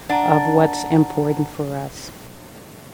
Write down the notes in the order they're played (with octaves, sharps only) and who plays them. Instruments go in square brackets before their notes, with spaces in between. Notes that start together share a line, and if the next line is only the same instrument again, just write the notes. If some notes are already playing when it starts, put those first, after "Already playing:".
[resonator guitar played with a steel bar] D4 [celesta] F#5 A5 A#5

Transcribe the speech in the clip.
of what's important for us.